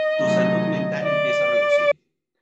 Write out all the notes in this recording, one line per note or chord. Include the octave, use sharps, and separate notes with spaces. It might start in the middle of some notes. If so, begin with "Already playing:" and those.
Already playing: D#5
C3 F#3 A3 D#4
D5